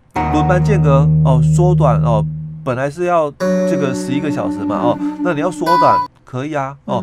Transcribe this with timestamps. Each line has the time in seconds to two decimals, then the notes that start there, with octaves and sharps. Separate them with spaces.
0.16 D#2 D#3 F#5 A#5
3.41 F#3 D4
5.67 B4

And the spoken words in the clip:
轮班间隔哦缩短哦，本来是要这个十一个小时嘛哦，嗯、那你要缩短可以啊哦。